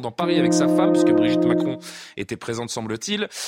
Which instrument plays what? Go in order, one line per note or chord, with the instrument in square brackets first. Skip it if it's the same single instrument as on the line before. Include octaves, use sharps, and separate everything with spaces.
[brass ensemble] F3 D#4